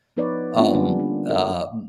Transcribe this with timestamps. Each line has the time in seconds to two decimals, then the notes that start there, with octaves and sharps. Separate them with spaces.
0.17 F3 B3 D#4 B4 C#5 D5
0.57 A#3 B3 C#4 D4 F4
0.74 D3 G3 D4
0.99 D4
1.29 A4 A#4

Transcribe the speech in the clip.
um, uh,